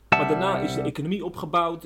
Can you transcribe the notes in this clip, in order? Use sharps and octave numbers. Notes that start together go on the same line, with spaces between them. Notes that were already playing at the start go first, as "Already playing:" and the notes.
C2 G3 E5 F#5 A5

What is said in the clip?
Maar daarna is de economie opgebouwd.